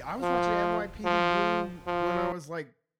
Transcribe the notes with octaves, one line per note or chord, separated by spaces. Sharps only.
F3
F3
F3